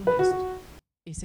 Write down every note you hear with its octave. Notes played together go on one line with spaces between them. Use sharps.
B4
F#4
F#4